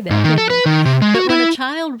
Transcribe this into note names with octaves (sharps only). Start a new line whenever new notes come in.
G#2
D#3
A4
B4
D#3
C3
G#3
F#4
E4